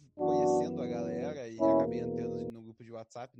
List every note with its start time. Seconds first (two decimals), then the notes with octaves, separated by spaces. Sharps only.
0.18 F#2 E3 B3 D4 F#4
1.59 E2 B2 A#3 C#4 E4